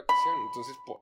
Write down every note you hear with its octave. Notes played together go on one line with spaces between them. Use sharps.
B5